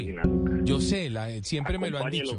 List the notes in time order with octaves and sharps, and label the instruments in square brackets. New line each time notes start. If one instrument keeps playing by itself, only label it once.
[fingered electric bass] C2 F2 F#3 C4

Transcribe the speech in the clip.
sin azúcar. Yo sé, la, siempre me lo han dicho.